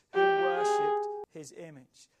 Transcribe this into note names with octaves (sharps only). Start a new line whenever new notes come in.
G4
G#4